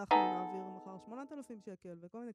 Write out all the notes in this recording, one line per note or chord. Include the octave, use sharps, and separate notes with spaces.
B3 D#4 G#4 A4